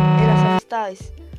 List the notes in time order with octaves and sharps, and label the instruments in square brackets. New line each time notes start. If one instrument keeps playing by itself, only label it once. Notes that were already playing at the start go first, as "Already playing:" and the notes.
Already playing: [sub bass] D#3 [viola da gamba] F#3